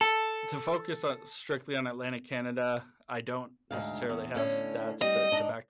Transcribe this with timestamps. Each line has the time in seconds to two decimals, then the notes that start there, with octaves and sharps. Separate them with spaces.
0.01 A4
3.71 D2 G#2 F5
4.09 E2
4.35 A2 D3 C#4
5.02 G3 C4 D#5
5.31 G#2 D4 D#4